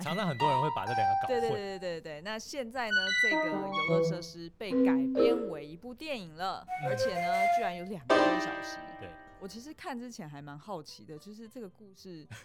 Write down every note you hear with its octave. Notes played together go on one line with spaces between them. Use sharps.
B6
A#5 B5
G5
F#6
B6
D#4
G3
C#6
E3
C4 B4
E4 G#4 A#4 C5 D5
F#5
C5
C5
F5
F5
F5
D#4 E4 G4 C5 D5 D#5